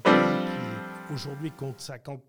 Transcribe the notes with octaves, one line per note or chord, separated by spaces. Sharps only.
F3 G3 C4 D4 A4 B4